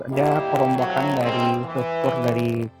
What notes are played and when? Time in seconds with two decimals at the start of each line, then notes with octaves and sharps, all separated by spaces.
0.11 G3 A#3 D#4 E4 G4
0.75 A2 C3 F3 F#3
1.20 E3 G3 G#3 A#3 C4
1.65 E3